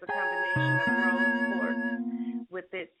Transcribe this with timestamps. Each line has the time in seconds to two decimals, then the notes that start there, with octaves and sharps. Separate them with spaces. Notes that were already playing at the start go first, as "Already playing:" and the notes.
0.09 G#4 C#5 G5 G#5 A#5 G#6
0.56 C3 D#4
0.87 A#3 B3 F4